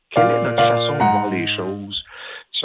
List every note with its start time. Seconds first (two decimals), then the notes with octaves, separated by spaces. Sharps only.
0.16 A#2 D5 F5
0.58 A#2 D5 F5
1.00 G#2 F#5 A#5